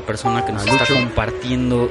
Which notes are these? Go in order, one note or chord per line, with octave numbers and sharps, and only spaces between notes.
G4
C5 D5 A#5